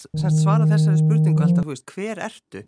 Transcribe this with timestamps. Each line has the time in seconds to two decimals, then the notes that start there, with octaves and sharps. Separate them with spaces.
0.14 D#3
1.36 F3